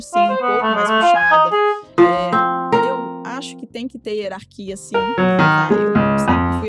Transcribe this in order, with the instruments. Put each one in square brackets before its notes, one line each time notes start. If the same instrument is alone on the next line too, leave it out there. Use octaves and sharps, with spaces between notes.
[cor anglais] F4
C5
B3
A3
G#3
A3
F4
G#5
D#4
G#4
[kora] F3
C4
A#4
[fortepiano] A#4
F#3
D#3
G#3
C#2
F2